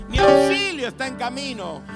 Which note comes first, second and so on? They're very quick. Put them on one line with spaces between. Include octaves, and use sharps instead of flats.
G4 D5 C#4